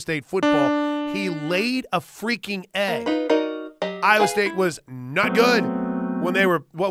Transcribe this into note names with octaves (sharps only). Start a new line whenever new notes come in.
D4
A#3
D#4 F4 B4
D#4 F#4 A#4 D5 D#5
F#3 G4 D#5
G#4 B4 F5 G#5
E4
F#3 A3 B3 C4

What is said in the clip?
State football, he laid a freaking egg. Iowa State was not good when they were what